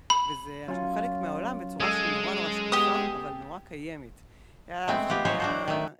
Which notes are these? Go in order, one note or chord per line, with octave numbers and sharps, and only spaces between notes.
B5
F#3 C#4 F4
G#3 G#4 A4
B3 G4 D#6
G#3 A3 B3 C4
B3 F4 G4
F#3 G#3 C5 C#5
D4 F#4 C5
D#3 A3